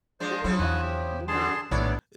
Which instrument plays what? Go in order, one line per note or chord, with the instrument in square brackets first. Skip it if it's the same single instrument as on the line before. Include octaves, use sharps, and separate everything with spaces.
[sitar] F3 G#3 D4 [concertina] C5
[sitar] F3 C#4 E4 [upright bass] F#3
[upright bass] E2 [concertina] F#4 G#5 F#6
[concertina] G4
[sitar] F#2 D3 [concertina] G#4 A5 C6
[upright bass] A#1 A2 [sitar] D#2 C#5 D5 [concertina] B3 D4 E4